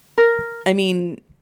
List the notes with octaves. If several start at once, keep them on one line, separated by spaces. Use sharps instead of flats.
A#4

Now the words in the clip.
I mean,